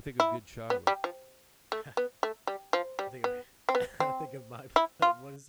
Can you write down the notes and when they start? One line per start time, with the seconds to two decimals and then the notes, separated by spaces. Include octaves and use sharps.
0.20 E4
0.70 B3
0.87 G3
1.04 F3
1.72 A3
1.97 B3
2.23 A3
2.47 G3
2.73 F3
2.99 G3
3.24 B3
3.69 C4
3.75 B3
4.00 C4
4.76 E4
5.02 F4